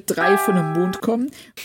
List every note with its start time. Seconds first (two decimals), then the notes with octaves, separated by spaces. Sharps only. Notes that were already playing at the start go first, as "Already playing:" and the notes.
0.20 G4 E5 G#5